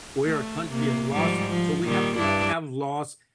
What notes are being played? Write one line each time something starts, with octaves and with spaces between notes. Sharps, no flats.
A3
C3 A#3
G#2 F3 G3
F3
A#2 D#3 G3
G2 D4 E4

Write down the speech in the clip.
We're a country of laws. So we have to have laws